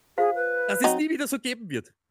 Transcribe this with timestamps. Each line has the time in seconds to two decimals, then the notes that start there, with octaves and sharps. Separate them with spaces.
0.18 F4 G#4 C5 F5
0.35 B4
0.84 F#3 C4 D#4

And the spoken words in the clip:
das es nie wieder so geben wird,